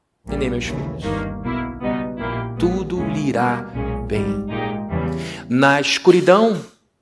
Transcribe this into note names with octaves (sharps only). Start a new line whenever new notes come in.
A#1 A#2 G3
D#2 C#3 E3
G1 G2 D#3 A#3
B1 B2 A#3 E4
C#2 B2 G3 B3 D#4
A#1 A#2 A#3 E4 G4
A#1 A#2 G#3 B3
D#2 C#3 E3 G#3 C#4
B2 G3 A#3
B1 A#2 G#3 C#4
G#1 G#2 G3
A#2 G#3 D#4 G4
E2 C#3 E3 G3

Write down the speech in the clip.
e nem meus filhos. Tudo lhe irá bem. Na escuridão,